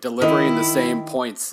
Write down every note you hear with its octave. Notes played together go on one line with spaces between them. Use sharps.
D#3 E4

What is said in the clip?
delivering the same points